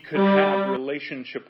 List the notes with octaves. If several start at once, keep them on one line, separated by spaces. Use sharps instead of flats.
G3